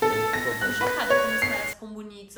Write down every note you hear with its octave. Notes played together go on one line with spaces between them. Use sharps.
A4
A#6
F#6
B4
C#5
C7